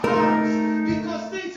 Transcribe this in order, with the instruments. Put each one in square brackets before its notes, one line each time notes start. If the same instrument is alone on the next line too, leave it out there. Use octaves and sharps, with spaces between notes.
[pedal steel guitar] A3 D#4 [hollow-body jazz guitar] A#4